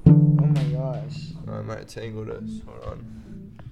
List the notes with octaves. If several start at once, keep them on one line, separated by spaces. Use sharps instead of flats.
D3 E3 G#3 D4